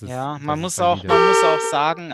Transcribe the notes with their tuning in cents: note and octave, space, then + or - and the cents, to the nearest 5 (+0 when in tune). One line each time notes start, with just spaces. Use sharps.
G4 +5 A#4 -40